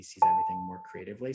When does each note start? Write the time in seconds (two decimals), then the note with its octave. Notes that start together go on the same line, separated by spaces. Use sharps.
0.22 A5